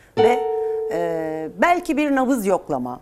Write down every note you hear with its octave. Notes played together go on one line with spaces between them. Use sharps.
A4 A#4 F#5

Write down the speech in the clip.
ve e, belki bir nabız yoklama.